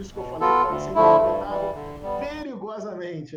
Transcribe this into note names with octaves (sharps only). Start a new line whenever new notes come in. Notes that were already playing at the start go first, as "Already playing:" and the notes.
B2
B3 F4 A4
D2
D3 F3 A3 E4
G2
E3 G3
D3
G3 B3